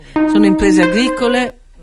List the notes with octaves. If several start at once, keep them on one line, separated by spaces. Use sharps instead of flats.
D#4
C5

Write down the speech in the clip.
sono imprese agricole,